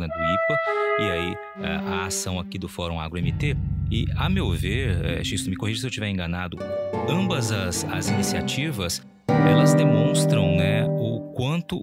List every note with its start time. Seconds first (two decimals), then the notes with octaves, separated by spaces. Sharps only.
0.11 E5
0.67 G#4
1.54 G3
3.22 F#1 C2 G#2 D#3
5.11 C4
6.57 F#4 D5
6.93 E2 A#2 F4 A4
7.74 D#2 D3 E4
8.05 C3 G3 G#3 B3 C5 F#5
9.28 D#3 G3 B3 D4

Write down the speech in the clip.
né, do IPA, e aí a, a ação aqui do Fórum Agro MT. E, a meu ver, é, Xisto, me corrija se eu estiver enganado, ambas as, as iniciativas elas demonstram né, o quanto